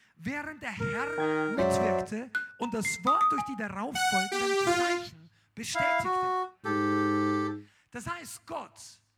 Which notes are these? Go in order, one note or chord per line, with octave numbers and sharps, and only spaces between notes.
A#4
D#3 G5 G#6
F#2 F#3 G#3 C#4 C5 D5 E5
F#6
A#5
C7
D#6
D#6
G#5
F#5
G4
F4
E4 F5
F#4
G#2 G4 A4